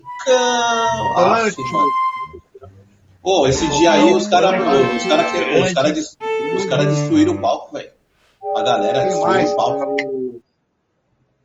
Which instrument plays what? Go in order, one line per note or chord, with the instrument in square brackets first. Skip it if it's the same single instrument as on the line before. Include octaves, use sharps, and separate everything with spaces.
[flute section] B5
A#5
C6
[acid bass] B1 [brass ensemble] A5
[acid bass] G#3
[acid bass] A#3 [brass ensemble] G4 A4 C5
[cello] A4
D3
G2
[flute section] G#4 D5 G5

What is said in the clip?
cão. Punch, mano. Pô, esse dia aí os caras os cara, os cara, os cara destruíram o palco, velho. A galera destruiu mais? o palco. cara? O,